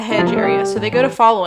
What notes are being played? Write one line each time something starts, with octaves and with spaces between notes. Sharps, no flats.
C3 E4
F3 F4
G3 A#3 A#4
A3 A4
C3 G3 G4
G3
A2
E3 G3